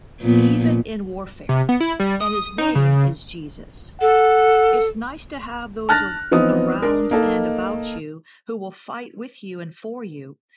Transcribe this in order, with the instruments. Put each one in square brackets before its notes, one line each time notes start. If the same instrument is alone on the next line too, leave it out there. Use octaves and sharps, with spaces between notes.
[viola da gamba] A#2 F3 B3
[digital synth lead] C3
B3
E4
G3
D#6
D#4
C#3
[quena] A4 [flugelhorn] F#5
[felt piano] A5 F6 F#6 A6 A#6
E3 F3 B3 C4 D#4 D#6
D4 A#4
A#3 D#4 A4 D#5